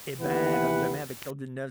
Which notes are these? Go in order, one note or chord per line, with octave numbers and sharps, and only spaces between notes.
D#2 E3 B3 G4 B4 F#5